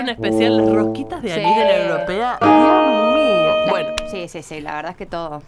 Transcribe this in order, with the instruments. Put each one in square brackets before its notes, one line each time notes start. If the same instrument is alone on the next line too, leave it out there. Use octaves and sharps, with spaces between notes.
[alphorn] A2
[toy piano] A5
D5
C#5
[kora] A#3 D#4 G#4 [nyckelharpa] D#5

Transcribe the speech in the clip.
un especial, las rosquitas de Sí. anís de la europea. Dios mío. La- Bueno, Sí, sí, sí, la verdad es que todo.